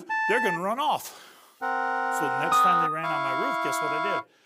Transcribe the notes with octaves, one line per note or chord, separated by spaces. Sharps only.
A5
C4 A#4 F#5
D#6
E4 F5 C#6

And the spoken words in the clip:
do? They're going to run off. So the next time they ran on my roof, guess what I did?